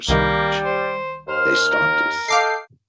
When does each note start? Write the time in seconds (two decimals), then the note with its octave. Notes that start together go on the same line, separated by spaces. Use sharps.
0.09 C2 D#3 G3 A#3
0.65 C5
1.28 D#2 C5 F6
1.71 A#4
2.28 A4 D#5 F5 G5 D6 C7